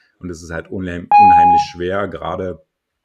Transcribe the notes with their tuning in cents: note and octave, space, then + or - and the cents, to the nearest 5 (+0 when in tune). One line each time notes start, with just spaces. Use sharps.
G#5 -10